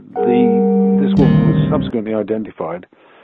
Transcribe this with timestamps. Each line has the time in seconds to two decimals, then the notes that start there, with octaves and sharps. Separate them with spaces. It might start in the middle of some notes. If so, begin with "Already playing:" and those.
0.16 G3 G#4 A#4 F#5
1.17 A1 D2 C3 D#3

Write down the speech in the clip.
the this woman was subsequently identified